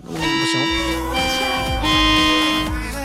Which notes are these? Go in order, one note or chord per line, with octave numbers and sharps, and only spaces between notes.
E4 A#5
C4 G5
D#4 C6